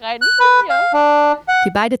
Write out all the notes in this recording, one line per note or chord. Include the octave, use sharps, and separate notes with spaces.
F#6
B4
F5
D4
F#5